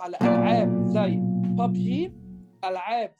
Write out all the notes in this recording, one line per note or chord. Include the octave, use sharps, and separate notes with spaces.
B1 A#2 D5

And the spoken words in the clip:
على ألعاب زي ببجي ألعاب